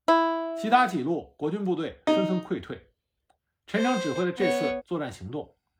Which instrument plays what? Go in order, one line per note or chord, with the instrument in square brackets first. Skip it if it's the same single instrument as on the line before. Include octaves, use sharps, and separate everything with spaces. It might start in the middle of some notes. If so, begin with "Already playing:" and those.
[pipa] E4
[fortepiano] D#4
[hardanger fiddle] C5
B3 C#5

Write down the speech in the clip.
其他几路国军部队纷纷溃退。陈诚指挥的这次作战行动，